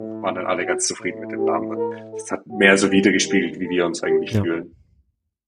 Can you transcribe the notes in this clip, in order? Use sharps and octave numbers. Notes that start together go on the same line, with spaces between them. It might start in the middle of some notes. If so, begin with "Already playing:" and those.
Already playing: A2
F#4
A2
G4
A#4
A4
G2 D#3 F#4
G4
G4
A4
G2 D3 G4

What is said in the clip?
waren dann alle ganz zufrieden mit dem Namen und das hat mehr so wiedergespiegelt, wie wir uns eigentlich ja. fühlen.